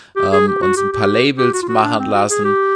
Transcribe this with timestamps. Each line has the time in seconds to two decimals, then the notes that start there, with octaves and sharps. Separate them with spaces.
0.16 G4
0.32 G#4
0.47 G4
0.62 F#4
0.77 G4
0.92 G4
1.38 G4
1.53 F#4
1.62 F4
1.69 F#4
1.84 D4
1.99 C4
2.14 F#4
2.29 G#4
2.44 G4